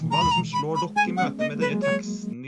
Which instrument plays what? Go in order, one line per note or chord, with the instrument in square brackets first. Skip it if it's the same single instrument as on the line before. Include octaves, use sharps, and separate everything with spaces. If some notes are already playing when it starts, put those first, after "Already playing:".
Already playing: [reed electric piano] B2 D#3 E3
[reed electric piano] G#3 [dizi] A#5
[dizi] B5
A#5
B5
B5
[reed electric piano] G#3 [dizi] G#5
[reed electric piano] B3
[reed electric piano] C#4 [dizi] F#5
[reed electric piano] A#3 [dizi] D#5
[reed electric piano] G#3
[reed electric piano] F#3 [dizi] B4
[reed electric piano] G#3
[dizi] C#5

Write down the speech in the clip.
hva er det som slår dere i møte med denne teksten